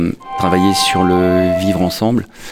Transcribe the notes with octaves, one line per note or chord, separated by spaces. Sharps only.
G5 C6
E5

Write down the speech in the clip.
travailler sur le vivre ensemble.